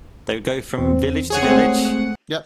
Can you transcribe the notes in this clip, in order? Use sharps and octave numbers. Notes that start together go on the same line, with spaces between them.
E2 C4
G#4 C#5 F#5
G#3 A3 C4
F#5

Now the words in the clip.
They would go from village to village Yep.